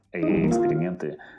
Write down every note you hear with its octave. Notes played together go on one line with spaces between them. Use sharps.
D#4
G3
E3
A#3
F4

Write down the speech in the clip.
AI-эксперименты